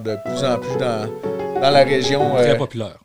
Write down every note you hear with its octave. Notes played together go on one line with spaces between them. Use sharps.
E5
B2 F#3 B3 E5
C#5
B4
B4
G#4
C#3 F#3 B3 A4
C#3 F#3 C#4 A4
G#4
F#4
B2 G#3 C#4 G#4
A4
G#4
B2 G#3 F#4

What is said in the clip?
de plus en plus dans, dans la région. très populaire.